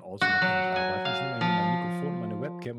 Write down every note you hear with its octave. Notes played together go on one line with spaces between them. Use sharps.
F#4
F#3
G#5
F5
F3